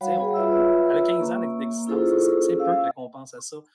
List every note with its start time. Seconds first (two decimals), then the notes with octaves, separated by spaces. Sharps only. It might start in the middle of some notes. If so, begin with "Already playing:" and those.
0.01 G3 F#4 C#5 F5 F#5 B5
0.18 G#4 B5
0.34 F4 B4 C#5 E5 B5 E6
1.19 A#3 C#6
1.87 C#4 E4 F4 G#4 A4 C5
2.58 C#4 F5 E6